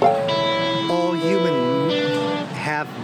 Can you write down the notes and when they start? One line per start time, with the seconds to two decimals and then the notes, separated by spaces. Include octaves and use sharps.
0.02 A4 C#5 F5 G5
0.30 E4
1.22 B4
1.89 D4